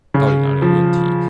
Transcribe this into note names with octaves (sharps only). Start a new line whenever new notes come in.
C#3
F3